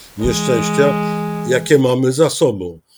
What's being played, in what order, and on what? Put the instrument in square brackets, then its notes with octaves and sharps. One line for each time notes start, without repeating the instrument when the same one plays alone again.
[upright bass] E3 [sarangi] G#3